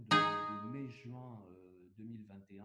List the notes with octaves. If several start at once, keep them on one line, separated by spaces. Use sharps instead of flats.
D#4 G#4